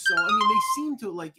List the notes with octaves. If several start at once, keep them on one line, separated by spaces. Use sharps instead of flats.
G6
F6
D#6
C6